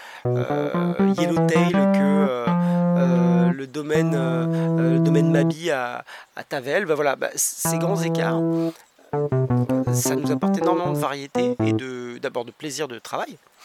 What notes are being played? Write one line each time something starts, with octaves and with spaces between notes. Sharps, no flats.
B2
D3
F3
G3
F3
E3
F3
G3
F3
E3
E3
D3
C3
B2
C3
B2
C3
C3
G3
E3
D3
B2
A2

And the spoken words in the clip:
euh, Yellowtail que le domaine, domaine Mabi à, Tavel. Ben voilà, bah, ces grands écarts, ça nous apporte énormément de variété et de d'abord de plaisir de travail